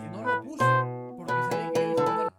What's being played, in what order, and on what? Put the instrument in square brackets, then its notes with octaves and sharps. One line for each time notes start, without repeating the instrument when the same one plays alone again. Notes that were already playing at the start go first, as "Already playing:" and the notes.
Already playing: [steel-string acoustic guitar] A2
[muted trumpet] B4
[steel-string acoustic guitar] B2 [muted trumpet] C5
[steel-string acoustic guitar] B2 [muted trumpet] B4
[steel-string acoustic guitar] E3
E3
[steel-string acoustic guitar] D3 [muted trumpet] A4
[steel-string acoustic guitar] E3